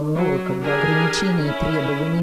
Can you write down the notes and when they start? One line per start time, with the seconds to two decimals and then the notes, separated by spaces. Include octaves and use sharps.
0.16 F#3
0.61 D4 G4 G#4 A#4 G#5
1.39 C#4 E4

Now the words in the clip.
много как бы ограничений и требований